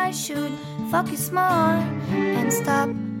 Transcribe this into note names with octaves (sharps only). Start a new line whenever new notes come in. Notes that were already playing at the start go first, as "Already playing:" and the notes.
G#2 D4
D4 F#4 G4
C#3 A#4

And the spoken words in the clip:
I should focus more and stop